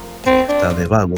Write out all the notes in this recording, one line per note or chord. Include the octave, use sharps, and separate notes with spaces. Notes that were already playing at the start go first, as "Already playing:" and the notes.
C4
D4